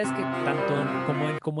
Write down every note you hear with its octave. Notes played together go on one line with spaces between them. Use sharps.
C3 E3
C3
F3
D#3
F3
F#3 G3
C3 E3
F3
C3
D#3 F4